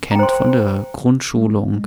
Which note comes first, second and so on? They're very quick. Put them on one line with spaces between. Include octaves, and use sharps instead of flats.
A#5 G5 C5 C6